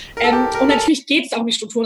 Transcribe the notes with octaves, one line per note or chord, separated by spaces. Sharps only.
A#4
A4
G4
A#4
A4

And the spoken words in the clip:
Ähm, und natürlich geht es auch um die Strukturen.